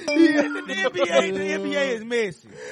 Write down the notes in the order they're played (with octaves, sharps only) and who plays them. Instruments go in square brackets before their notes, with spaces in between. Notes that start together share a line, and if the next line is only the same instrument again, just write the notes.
[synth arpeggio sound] D4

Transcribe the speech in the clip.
Yeah. the NBA, the NBA is messy.